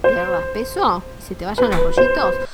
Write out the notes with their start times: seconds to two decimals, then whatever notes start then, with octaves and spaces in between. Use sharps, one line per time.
0.04 C5
1.58 B4
1.97 C5